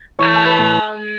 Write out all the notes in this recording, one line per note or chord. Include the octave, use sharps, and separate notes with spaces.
E3 C#5 C#6
A5
B4 B5
A2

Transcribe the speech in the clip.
a,